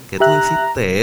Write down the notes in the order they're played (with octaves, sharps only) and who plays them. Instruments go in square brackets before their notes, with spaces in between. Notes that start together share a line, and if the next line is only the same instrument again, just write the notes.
[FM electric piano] G4 E5 F#6 [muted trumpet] A#5